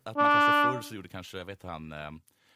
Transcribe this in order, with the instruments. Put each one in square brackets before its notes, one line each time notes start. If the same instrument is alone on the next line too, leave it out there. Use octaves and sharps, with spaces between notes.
[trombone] D4